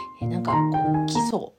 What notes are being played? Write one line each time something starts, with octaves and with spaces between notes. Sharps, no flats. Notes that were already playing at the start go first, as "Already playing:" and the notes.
Already playing: C6
A#2
C6
D#3 A#5
G5
D#3
G#5
A#3 A#5